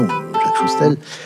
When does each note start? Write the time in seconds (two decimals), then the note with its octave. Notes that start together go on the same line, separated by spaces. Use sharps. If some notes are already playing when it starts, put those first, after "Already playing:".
Already playing: C4 G4
0.09 B4
0.34 A4
0.59 C4 G4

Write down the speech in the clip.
ou Jacques Choustel,